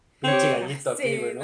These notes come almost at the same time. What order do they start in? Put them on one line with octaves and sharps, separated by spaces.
C4 C#5 G4